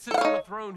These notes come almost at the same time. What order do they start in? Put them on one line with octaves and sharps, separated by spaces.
A4 F#5 F5 C#5 D#4